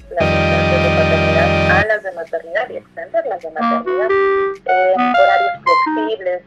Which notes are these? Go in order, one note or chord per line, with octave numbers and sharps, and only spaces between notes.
F2 D#3 G3 D5 D#5
A#3
F#4
G4
F#5
B3
F5
C6
D#4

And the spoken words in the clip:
las licencias de paternidad a las de maternidad y extender las de maternidad. Eh, horarios flexibles,